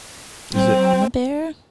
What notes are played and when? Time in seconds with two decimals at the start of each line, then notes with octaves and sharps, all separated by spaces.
0.54 C4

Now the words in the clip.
He a said- mama bear,